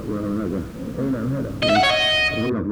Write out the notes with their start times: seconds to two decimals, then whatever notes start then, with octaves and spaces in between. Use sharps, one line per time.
1.63 D#5
1.70 E5
1.77 F#5
1.83 C#5
1.90 D#5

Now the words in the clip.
وهذا أي نعم هذا إيش؟ اللفظ